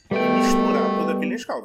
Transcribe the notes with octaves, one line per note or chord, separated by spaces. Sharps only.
B2 D#3 G3 A3 B3 A4 G5